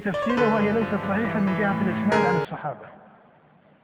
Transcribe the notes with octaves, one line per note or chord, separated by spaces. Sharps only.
D5
C#5
C5
D3 A4 B4
G2
F3
G2
E3
E3
A2
A2
D3 G#4 A#4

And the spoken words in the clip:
تفسيره وهي ليست صحيحة من جهة الإسناد عن الصحابة.